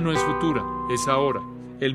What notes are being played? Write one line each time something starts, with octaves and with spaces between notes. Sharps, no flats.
B3 G4 C6